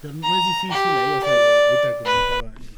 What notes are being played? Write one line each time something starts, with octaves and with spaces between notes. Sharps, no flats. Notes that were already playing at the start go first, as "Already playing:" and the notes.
A#5
G4
D5
B4